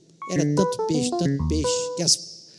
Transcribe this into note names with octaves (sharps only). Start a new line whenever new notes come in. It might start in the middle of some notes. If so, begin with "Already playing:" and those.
C#6
D3
B4
A4
B3
F4
C#3
D#2
B4